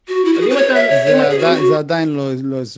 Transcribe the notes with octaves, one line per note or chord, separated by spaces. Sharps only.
F#4
E4
F#4
G#4
B4
C#5
E5
C#5
C#5
B4
G#4
F#4
F#4